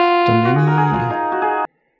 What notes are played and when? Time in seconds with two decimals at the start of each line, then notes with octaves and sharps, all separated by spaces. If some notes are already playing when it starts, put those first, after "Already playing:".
Already playing: F4 F#4
0.45 F#4
0.56 G#4
0.67 A#4
0.77 G#4
0.93 F4
1.10 D#4
1.32 F#4
1.42 G#4